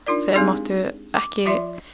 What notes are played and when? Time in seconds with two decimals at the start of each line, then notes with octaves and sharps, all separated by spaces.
0.07 D4 D#4 F4 A#4 D5
0.34 G#3 C4 D4 D#4 G4 G#4
1.16 D6
1.46 F3 F4 D5 E5 C6